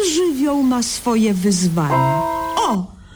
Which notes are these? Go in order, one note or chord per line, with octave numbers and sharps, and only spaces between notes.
E4 C5 A#5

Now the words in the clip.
żywioł, ma swoje wyzwania. O,